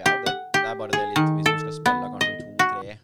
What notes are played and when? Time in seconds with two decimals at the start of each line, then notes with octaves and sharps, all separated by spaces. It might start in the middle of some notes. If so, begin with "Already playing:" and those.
0.06 G4
0.26 F#5
0.54 G4
0.93 G#4
1.16 D#3
1.46 A4
1.86 B3
2.21 D#5
2.59 F#4